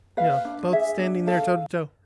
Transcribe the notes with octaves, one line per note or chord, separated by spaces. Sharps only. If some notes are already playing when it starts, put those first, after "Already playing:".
B4 F5
D4
G#4 E5
D4
A4 F5